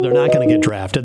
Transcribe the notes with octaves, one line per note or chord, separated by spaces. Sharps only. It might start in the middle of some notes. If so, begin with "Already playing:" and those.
Already playing: F#4
B4
D#5
D#4